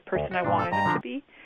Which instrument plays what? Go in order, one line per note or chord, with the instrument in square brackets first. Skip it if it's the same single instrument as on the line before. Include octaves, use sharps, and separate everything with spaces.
[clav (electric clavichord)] D2
F#4 D#5 F#5
G2 A#2 D4
[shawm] A4
[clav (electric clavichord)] G2 D#5 G5 [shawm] A#5
[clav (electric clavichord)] D3 F3 D4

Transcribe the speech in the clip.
person I wanted him to be.